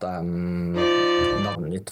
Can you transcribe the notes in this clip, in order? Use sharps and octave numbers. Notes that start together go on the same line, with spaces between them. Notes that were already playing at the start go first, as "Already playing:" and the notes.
F3 D#4 D5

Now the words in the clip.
det er en navngitt